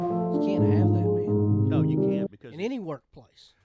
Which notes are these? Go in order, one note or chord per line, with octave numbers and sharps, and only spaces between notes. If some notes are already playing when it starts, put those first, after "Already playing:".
Already playing: F3
A3
D4
G#2
F3
G#3
G#2
C3
D#3
G3